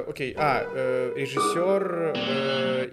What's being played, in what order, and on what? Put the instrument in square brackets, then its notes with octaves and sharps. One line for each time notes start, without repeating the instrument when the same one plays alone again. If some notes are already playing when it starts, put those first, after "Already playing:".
[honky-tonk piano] G3 B4 [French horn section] A#4
[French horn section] G3 A#3 G4 [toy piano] G#4 [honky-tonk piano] D#6
[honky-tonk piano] A#2 [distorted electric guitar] F#3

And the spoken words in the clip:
окей, а э, режиссер э,